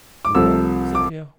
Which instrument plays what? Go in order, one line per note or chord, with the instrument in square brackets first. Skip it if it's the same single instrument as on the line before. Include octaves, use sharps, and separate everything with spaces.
[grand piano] D6
C2 C3 F3 A3 E6
D6